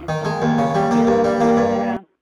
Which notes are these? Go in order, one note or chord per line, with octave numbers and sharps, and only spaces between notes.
D#3
G#3
D#2
C#3
G3
A#3
G2
G3
A#3
G2